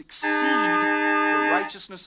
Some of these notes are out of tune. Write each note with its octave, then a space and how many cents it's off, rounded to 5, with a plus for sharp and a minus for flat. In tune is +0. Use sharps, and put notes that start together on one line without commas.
D#4 -30 G#4 -35 A5 +0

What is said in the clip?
exceed the righteousness